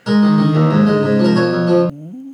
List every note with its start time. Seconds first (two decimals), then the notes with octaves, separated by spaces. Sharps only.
0.06 G#3 A#4
0.23 D#3
0.38 D#3
0.55 D#2
0.71 G#2
0.86 G#3
1.03 G#2
1.19 F3 A#4
1.35 F2 C#5
1.51 F2
1.67 F3